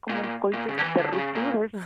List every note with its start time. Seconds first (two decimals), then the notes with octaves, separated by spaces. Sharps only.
0.09 A#2
0.24 A#2
0.54 A#2
0.69 C#3
0.78 D3
0.84 E3
0.98 D3
1.13 C#3
1.35 A#2